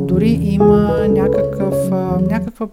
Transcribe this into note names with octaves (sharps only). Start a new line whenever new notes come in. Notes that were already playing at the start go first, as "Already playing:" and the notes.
Already playing: C#3
E2
E2
C#2 G#4
C#2 B4
A4
C#3
B4
C#3 C#5
C#3
C#5
F#3
E2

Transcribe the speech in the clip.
дори има някакъв, а, някаква